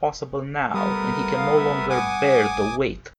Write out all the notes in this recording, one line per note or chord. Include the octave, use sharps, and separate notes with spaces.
G3 A3 B3 A#4 D#6
F5
E5
F#5 G#5 D6 D#6